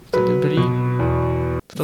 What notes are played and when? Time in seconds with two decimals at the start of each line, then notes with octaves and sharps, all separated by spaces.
0.13 F#3 B4
0.57 B2
0.99 E2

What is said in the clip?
Wtedy byli prostu...